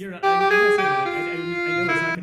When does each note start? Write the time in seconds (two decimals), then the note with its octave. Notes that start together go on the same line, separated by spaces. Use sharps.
0.23 G4
0.40 G4
0.51 G#4
0.78 G4
1.05 F4
1.89 E4